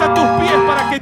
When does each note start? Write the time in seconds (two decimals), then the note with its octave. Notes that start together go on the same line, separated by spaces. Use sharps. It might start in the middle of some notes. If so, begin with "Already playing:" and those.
Already playing: A#2 G3 A#3
0.16 G#5
0.47 D3 G3 A#3 G#5
0.79 G#5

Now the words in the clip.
a tus pies para que